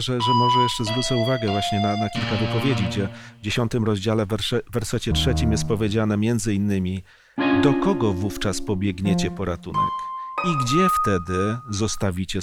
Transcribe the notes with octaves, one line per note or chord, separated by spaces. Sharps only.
B5
E5
F5
A#2
D#2
C#4 D4 F4 C#5 D#5 G#5
F3
C6
D#6